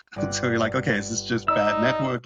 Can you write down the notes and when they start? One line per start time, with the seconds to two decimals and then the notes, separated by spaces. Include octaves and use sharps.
0.16 G1 D5 F#6
1.48 D#4 D5 B5 E6